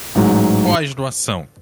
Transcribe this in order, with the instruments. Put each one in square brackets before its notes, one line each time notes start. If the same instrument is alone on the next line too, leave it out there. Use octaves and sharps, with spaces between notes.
[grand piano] A1 G#2 F#3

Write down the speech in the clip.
pós-doação.